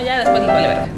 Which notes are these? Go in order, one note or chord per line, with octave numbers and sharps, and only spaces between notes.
C3 G3 C4 D5 F5
E5 G5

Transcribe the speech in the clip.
Ya después les vale verga.